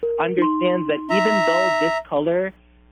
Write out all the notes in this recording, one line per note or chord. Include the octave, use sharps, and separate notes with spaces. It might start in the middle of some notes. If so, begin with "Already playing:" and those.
A#4
D#4 C6
E5 A#5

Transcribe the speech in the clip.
understands that even though this color